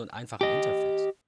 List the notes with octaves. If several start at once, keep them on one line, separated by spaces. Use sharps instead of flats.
G4 D#5